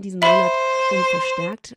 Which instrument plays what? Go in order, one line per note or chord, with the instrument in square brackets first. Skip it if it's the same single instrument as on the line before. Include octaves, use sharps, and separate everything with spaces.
[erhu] C5 [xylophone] E5 B5